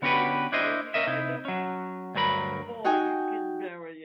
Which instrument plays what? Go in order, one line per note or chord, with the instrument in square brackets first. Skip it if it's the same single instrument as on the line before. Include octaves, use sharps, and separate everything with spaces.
[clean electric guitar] D3 B3 C#4 F#4 G4 B4
D4 E4 C5 D#5
C#4 A#4 D#5 E5
C3 D#4 E4
F#3 C#4
D2 G2 F#3 A#4 B5
[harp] D#4 F#4 G5 G#5